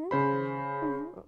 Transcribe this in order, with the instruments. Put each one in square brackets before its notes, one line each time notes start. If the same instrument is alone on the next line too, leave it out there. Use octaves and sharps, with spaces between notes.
[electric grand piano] C#3 C5 B5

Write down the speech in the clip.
majore.